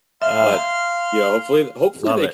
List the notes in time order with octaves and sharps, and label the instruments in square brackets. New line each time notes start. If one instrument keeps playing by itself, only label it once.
[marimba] E5 [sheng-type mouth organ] F5 C6 F6